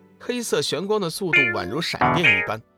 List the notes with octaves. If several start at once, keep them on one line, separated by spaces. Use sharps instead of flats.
F4 D5
E2 B2 D3
G#4 A#4 C#5 D#5 G5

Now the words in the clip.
黑色玄光的速度宛如闪电一般，